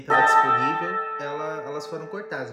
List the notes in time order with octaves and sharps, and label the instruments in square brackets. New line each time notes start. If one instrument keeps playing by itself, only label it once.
[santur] A4 D#5 G5 A5